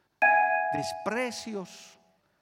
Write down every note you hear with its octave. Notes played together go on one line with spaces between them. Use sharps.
E5 F#5 G#5 G#6 D#7